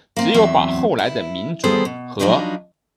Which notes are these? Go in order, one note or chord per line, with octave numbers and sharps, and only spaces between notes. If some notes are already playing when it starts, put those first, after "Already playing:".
A#3 C4
E2 F#3 C4 E5
E4
D#3 G3 B3 G#4 A4 C5
B2
F3 F#3 D4 D#4 B4